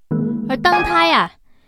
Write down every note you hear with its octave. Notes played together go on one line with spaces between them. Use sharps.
D#3 G#3 A#3
G#5 D6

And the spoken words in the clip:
而当他呀